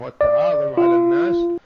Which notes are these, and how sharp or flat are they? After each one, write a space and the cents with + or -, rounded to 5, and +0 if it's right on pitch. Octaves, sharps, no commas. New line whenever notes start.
D5 +10
F4 -30